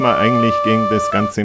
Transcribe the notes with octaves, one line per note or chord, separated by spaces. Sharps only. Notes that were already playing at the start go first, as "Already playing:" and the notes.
Already playing: D5
E5
D5